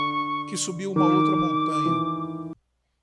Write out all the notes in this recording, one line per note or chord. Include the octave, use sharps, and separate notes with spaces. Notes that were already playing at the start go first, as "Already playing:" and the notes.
Already playing: D3 C#6
D#3 D6
E3